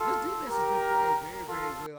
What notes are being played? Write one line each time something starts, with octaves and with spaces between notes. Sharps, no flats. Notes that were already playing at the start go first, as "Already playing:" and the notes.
Already playing: F4 A4
G4 A#4
F4 A4